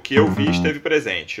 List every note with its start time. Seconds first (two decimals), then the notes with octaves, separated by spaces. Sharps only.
0.17 G#2
0.27 F#2
0.37 G#2
0.47 F2